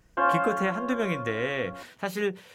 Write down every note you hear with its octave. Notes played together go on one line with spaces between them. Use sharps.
C#4 F4 C5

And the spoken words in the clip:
기껏해 한두 명인데 사실